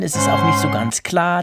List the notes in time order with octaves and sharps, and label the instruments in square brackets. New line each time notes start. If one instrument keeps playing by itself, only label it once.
[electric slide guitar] G#2 [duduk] C#4 [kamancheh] C5 [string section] F#5 G#5 C6